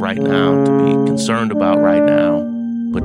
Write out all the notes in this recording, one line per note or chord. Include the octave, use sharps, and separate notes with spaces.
C#3
D4